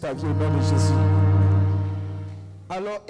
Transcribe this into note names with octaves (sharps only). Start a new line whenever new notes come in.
G2 D#3